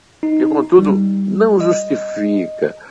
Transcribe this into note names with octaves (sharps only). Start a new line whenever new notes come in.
D#4
G3
D#5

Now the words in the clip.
que contudo não justifica